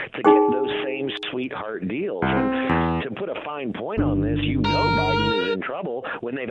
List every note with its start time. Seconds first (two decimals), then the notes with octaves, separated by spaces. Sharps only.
0.25 D#4 G#4 G5
2.22 C2
2.37 C4
2.69 E2
3.98 G1 D#3 D4
4.65 A#4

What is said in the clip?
to get those same sweetheart deals. And to put a fine point on this, you know Biden is in trouble when they've